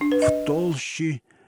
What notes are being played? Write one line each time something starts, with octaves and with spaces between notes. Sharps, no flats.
D4
B4
D#5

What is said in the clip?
в толщи